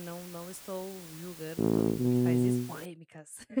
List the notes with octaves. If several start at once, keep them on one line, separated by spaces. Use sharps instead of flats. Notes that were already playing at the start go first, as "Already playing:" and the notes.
A1
B2